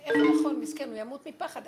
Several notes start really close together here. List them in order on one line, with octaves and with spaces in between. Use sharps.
A#4 D4 A4 D#4